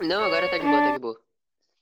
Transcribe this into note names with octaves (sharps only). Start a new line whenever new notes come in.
C#5
D4